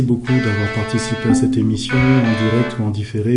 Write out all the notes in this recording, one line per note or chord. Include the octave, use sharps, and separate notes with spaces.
A3
C4
B3 C#4
A3 D5